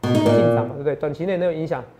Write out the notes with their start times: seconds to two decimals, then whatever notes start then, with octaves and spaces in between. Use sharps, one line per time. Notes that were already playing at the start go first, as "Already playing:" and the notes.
0.03 B2
0.15 D#4
0.26 A#2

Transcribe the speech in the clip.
的进展嘛，对不对？短期内没有影响。